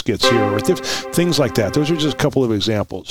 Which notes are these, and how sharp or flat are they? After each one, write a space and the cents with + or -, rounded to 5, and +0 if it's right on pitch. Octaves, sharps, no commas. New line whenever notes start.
C4 +0 G4 +0 C5 +0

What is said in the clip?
gets here, or th- things like that. Those are just a couple of examples.